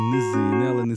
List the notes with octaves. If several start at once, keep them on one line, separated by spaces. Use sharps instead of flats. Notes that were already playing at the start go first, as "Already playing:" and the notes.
Already playing: A#5 C#6
F#4
C#4
F#4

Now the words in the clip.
низини, але не